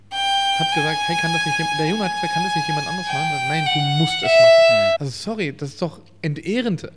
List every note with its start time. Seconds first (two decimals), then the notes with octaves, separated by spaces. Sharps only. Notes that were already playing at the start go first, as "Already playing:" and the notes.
0.13 G5
0.72 G#5
1.90 G#5
3.07 G5
3.66 F#5
4.25 E5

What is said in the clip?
hat gesagt, hey, kann das nicht der Junge hat gesagt, kann das nicht jemand anders machen? Sagt, Nein, du musst es machen. Mhm. Also sorry, das ist doch entehrend.